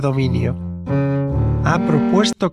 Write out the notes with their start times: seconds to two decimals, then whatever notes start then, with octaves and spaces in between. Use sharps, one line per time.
0.18 F2
0.87 C#3
1.28 D2 A2
1.73 G3 A#3